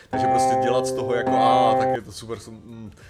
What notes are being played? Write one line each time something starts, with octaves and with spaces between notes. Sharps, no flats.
C3
C3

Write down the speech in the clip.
Takže prostě dělat z toho jako a tak je to super, mm,